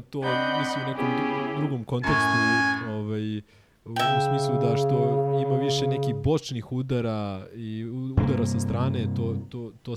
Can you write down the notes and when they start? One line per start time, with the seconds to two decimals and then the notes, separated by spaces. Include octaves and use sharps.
0.23 C4 D4 D#5 F#5 B5 G6
0.94 B3 C#4 E4 G4 G#4
2.03 F#2 A2 C#4 G#5
3.96 C#3 E5 G5
8.17 G2 C3 A#3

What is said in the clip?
to misli u nekom dru, u drugom kontekstu, ovaj, u, smislu da što ima više nekih bočnih udara i udara sa strane, to, to, to